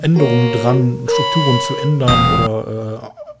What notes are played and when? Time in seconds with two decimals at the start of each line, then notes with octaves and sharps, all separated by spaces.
0.16 A#3 F#4 C#5
1.08 A#4 C#5 B5
2.08 E1 C3 F5 D#6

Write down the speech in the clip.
Änderungen dran, Strukturen zu ändern oder